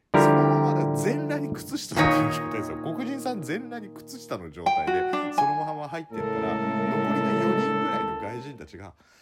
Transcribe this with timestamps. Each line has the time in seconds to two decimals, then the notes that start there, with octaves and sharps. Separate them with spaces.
0.14 D3 F3 G3 E4 G4 A#4
1.96 A#2 D#3 D#4 C#5
4.66 G5
4.87 F#4
5.13 D4
5.38 G#5
6.11 A2 C#3 G#3 A4 A#4